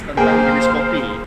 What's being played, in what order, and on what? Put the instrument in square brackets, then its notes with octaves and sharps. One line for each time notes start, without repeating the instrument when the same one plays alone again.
[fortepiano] A#3 G#4 G5 [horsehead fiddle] C5 F5